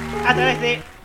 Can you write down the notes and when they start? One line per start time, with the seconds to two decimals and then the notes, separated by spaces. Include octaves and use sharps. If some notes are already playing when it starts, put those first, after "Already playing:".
Already playing: D#2
0.13 G#4
0.29 D#3
0.35 F#4
0.44 G#4